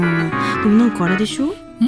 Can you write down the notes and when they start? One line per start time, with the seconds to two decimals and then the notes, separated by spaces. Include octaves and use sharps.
0.02 F4 F#4 G#4 A4 D5 B5
0.32 A#2 C#3 G#3 C4 C#4 D#4
0.54 F#2 C4 D4 E4 A4 E6
0.69 G#3
1.07 E4 F#4 A4 A#4 D#5 F#5